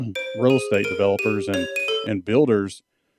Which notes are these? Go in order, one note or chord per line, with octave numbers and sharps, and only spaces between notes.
C5 D7
G#4 D#7
D#7
A#4 D7
G4 D#7
C#5 F7
D#7
A4